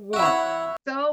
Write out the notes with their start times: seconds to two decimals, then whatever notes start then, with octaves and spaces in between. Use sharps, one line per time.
0.13 F#4
0.16 E5
0.19 E4
0.22 C#5
0.25 F#5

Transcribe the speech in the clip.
warmth. So,